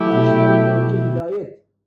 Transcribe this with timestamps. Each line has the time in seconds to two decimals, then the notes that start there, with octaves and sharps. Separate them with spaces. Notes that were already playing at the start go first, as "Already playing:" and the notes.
Already playing: F#3 A3 E4 G4
0.14 B2
0.33 B2